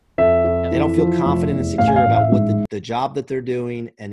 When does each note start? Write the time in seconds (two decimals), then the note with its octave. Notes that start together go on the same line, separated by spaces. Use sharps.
0.18 F2 E5
0.44 F2
0.71 E3
0.98 F3
1.25 F1
1.52 E2
1.78 A1 F5
1.88 G#5
1.96 F5
2.05 A1
2.15 F5
2.19 E5
2.32 G#2